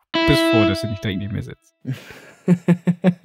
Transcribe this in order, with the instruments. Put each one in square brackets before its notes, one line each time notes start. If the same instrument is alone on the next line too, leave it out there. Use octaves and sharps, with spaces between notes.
[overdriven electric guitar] E4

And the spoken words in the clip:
bist froh, dass du nicht da neben mir sitzt.